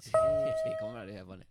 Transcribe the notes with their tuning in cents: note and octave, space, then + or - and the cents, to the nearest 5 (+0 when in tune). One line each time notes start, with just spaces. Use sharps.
D#5 +45